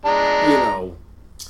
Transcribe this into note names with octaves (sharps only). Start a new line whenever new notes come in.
G#3 D4 A#5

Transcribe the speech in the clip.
you know,